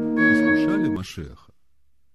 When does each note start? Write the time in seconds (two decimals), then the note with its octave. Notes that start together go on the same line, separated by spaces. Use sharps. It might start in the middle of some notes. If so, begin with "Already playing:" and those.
Already playing: D#3 A#3 D#4
0.18 D#3 C#5
0.47 A#3 D#4